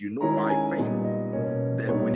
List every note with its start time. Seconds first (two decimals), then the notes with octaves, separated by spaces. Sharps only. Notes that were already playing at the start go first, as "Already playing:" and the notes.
0.21 D#3 G#3 C#4 E4 A#5
0.49 G#5
0.77 A#2 G3 B3 D#4
1.04 D#5
1.33 B2 A#3 C#4
1.89 A#2 G3 B3 D#4 C#5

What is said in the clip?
you know by faith that when